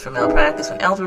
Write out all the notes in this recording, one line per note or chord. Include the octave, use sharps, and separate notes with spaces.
D#4 E4 G4 G#4 B4